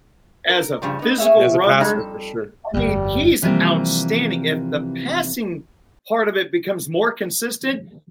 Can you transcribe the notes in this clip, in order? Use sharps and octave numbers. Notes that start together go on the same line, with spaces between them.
A#4
G2 C#3 F3 G3
B3 D#4
G#4 C#5 E5 F5
F2 A#2 G3 D#4 A4
G1 F2 G3
C3 E3 F3 G3 A#3 C4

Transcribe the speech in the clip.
as a physical as a runner, for sure. I mean, he's outstanding. If the passing part of it becomes more consistent,